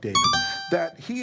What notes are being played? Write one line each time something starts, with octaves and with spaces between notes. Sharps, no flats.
C#6
D6
G5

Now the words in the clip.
David, that he